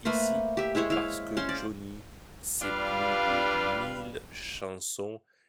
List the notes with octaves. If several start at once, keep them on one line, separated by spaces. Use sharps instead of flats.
A3 A#3 B4 C5
G4 E5
G#3 E4 C5 C#5
E4 F5
C#4 C5 F5 C6
D5
G2 G3 D4 F4 B4 F5